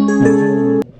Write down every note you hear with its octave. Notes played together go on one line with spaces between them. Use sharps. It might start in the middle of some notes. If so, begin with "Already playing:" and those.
Already playing: G#3 C#4
G#4
A4